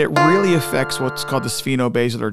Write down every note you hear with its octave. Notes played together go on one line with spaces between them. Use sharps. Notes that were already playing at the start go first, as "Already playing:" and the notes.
D3 F4 F6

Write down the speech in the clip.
it really affects what's called the sphenobasilar